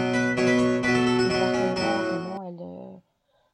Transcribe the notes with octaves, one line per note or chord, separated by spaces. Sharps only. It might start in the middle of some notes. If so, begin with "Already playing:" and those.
Already playing: B2 F#3
B4
B2 F#3 C#5
B4
C#5
B2 F#3 B4
A4
A4
F#4
B2 F#3 F#4
C#4
A2 F#3 F#4